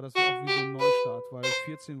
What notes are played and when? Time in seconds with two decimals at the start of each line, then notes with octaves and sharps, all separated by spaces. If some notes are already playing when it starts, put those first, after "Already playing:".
0.15 F#4
0.47 G4
0.79 B4
1.43 C5